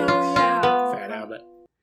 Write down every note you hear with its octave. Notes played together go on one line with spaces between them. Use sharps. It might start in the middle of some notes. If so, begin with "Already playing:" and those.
Already playing: F3 B4
F4
F4
B3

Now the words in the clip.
Oh, yeah. Fat Albert.